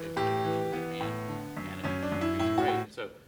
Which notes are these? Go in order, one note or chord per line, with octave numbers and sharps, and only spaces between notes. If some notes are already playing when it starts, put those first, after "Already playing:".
Already playing: E3
A2 G4
E3
E3 B3
A2
D3
F#2
F#2 C#4
D4
F#2
E4
A2 E4
F#4
A2